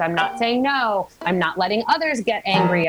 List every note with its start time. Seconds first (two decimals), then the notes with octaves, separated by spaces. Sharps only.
0.18 A#3 G5
1.21 E4
2.54 F3 A#4 G#5 A#5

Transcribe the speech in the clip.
I'm not saying no. I'm not letting others get angry.